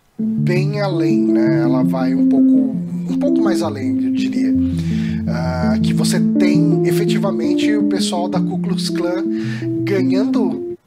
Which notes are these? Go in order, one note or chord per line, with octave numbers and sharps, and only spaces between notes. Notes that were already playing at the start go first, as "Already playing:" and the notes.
A3
D3
D3
D3
E4
A3
E4
D3
C4
F3
C4
C4
C4
A3
F3
F3
C4
E4
G#3
G#2
C4
C4
G#3
C4
F2
E3
A3
F2
E3
F2
A3
E3
A3
A3
D4
E3
F4
E3
A3
F4
D4
D4
G#3
G#3
D4
F3
F3
G#3
E4
E4
A3
B2
E4
B2
C4
C4
A3
F4